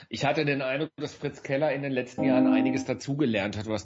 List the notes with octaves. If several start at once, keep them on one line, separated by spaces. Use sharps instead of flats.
C4 D#4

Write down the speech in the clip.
Ich hatte den Eindruck, dass Fritz Keller in den letzten Jahren einiges dazugelernt hat, was